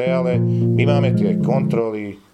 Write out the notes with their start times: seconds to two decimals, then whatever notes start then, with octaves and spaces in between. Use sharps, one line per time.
0.07 F3
0.34 A#2
0.61 A#2
0.87 F3
1.14 G#3
1.41 D3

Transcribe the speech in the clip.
reále, my máme tie kontroly